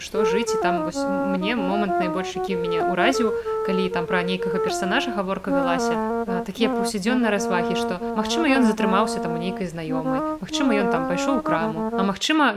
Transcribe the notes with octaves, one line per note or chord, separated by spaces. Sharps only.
A4
A#4
A4
F4
D#4
C#4
D#4
C#4
F4
F4
D#4
F#4
F#4
A#4
A4
F4
F4
A4
A#4
A4
A#4
A4
A#4
A#4
A4
F4
C#4
C4
A#3
A3
A#3
A#3
C4
A#3
A3
A#3
A#3
A#3
A3
A#3
C4
A#3
A3
A3
A#3
C4
C4
D#4
D#4
C#4
A#3
C4
C#4
D#4
D#4
A3
A3
A#3